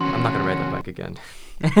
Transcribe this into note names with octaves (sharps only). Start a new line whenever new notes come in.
E2 C#3 C#4 F#4 C6